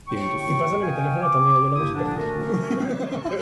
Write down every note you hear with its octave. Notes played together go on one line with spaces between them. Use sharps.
D#2 A2 G5 C#6
D#5 F5 G5 G#5
D6
G2 A#3 E4 G4 D#6
A#2 D3 F3 D4
A3 C#4 F#4 A#4